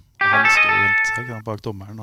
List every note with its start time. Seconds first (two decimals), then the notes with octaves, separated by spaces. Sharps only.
0.21 G4
0.33 C#4
0.45 A4
0.57 D#5
0.69 A4